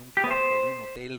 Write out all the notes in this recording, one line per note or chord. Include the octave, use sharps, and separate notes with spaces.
G4
B3
C5